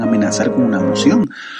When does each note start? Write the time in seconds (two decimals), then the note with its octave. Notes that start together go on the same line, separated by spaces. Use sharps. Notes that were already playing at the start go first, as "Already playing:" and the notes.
0.02 G#2 D#5
0.22 G#2 C#5
0.41 G#2 A#4
0.60 C4 C#5
0.79 G#2 C5
0.98 G#2 A#4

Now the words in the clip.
a amenazar con una moción,